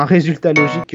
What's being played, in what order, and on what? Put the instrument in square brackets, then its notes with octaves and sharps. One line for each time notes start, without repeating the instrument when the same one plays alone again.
[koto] B2 F#3 [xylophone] C#7